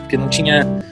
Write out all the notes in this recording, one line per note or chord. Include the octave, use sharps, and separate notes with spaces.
C2 C3 G3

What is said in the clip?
Porque não tinha.